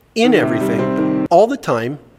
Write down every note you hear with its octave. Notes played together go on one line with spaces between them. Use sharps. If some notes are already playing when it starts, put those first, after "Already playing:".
D#3
C3
G3
C4
D#3